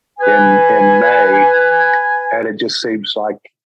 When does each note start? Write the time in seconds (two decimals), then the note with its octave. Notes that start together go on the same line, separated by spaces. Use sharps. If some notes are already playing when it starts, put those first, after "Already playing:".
0.20 B4 G#5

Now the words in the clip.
in in May, and it just seems like